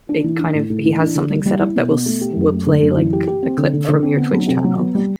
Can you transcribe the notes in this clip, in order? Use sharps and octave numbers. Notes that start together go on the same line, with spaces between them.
D4
E3
D4
A2
A2
E3
D4
D3
G3
G3
E4
B2
B2
A3
G4
F#2
A3
D3
F#2
E3
G4
G4
C4
D3
D3
D3
C4
B3
F#3
C3
F#3
B3
G3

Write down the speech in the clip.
It kind of he has something set up that will will play like a clip Oh, from your Twitch cool. channel,